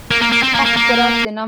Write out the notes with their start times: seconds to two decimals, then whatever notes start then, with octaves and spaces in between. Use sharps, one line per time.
0.11 A#3
0.22 A#3
0.32 A#3
0.43 C4
0.54 A#3
0.65 A#3
0.76 A#3